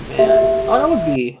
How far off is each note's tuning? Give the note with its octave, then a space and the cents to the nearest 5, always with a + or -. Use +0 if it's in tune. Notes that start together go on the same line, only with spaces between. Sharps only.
G4 +0 E5 +0